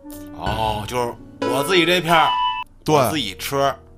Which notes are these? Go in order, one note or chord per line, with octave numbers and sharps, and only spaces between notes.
D4
B1 F#6
C#4 A4 B4
A5 B5